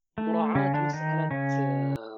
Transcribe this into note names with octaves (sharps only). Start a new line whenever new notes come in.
A3
C#3 C#4
D3 D4
D#3 D#4
C#3 C#4